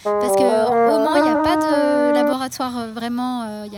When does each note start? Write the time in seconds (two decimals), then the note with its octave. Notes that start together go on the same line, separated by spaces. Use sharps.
0.06 G#3
0.28 G3
0.50 A3
0.66 B3
0.72 A#3
0.90 A3
1.06 D#4
1.14 D4
1.22 D#4
1.35 D4
1.40 D#4
1.73 D4